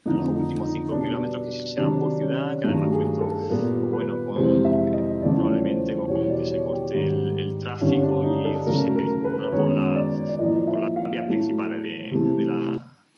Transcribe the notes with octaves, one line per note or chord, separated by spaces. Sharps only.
F2 D3 F3 A3 D#4
D#4
D#4
B2 G3 B3 D4
C3 D#3 F#3 D4
C#4
G2 D#3 F#3 A3 F#4
G#4
A4
A#2 G3 B3 A#4
B4
F2 C3 E3 G#3 C5
E5
D#5
E2 C#3 F3 A3 D5
C#5
C5
C5
E2 B2 G3 C#5
D5
C#5
G4
G#2 D#3 G3
G2 D3 G3 C#4
D4
D#4
A4
C#3 F#3 A3 A#4
A#4
B4
F#2 D#3 G#3 B3 C#5
D5
D5
A2 F3 A#3 D#5
E5
F5
A2 F#3 A3
C3 E3 A3